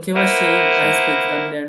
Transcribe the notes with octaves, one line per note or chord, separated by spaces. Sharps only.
A#3 B3 E4 A#4 C5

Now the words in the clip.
que eu achei a respeito da mulher